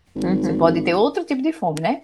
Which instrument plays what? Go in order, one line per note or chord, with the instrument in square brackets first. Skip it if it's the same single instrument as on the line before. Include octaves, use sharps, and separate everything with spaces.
[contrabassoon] G#1